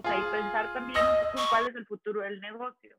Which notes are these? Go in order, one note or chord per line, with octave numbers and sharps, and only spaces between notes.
F4 G#4
D#5 D#6 E6 A#6
C#6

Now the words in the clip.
O sea, y pensar también un poco en cuál es el futuro del negocio.